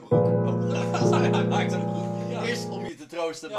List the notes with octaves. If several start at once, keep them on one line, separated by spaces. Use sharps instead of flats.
A#2 F3 G#3 B4
A#2 F3 G#3